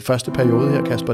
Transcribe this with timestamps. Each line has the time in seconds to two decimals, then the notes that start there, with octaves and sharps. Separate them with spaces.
0.24 E3 C4